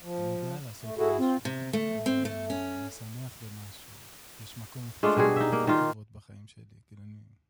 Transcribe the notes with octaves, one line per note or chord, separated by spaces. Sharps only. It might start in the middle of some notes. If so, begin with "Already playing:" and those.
F3
A3
E4 F#4 G#4 A4
C4 F4
C3
A3
C4
A3
C#4
G#3 A3 D4 F4
B2 G3 F#4 G#4
D#4 E5
A#3
D#3 A#3 F4